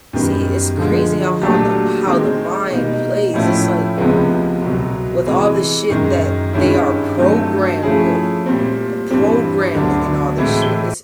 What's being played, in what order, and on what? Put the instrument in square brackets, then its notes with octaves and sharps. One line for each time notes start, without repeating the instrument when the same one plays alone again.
[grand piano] F#2 D#3 G3 B3
D3 F3 G#3
A#2 F#3 A3 D4 G4
D#3 G#3 C4
B2 G3 A#3 D#4
A2 F3 A3 C#4 E4
C#2 C3 F3 G#3 B3
C2 B2 F#3
C3 E3 G#3
F#2 D#3 G#3
G2 D#3 G#3 C#4 E4
G2 D#3 F#3 A3 C4
F3 A3 C#4 E4 G#4
A#2 G3 C4
G2 E3 G3 C4
D2 D3 F#3 B3 D4
A2 E3 G#3 C4 E4